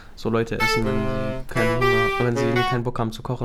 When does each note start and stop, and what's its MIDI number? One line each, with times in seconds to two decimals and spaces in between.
0.60 0.76 69
0.84 1.37 48
1.56 1.75 52
1.81 2.23 67
2.36 2.56 49
2.56 2.72 66